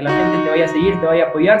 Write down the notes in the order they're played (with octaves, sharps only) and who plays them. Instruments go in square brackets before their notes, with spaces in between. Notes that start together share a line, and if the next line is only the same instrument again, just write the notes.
[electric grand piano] D#4 F#4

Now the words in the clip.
la gente te vaya a seguir, te vaya a apoyar.